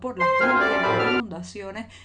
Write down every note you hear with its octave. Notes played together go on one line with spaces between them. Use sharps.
C5 C6
D2 A#2 C4 G#5 F6
G3 A3 C#4 D5
C2 F#2 A2 C4 A5 B5
B2 D3 D6 F6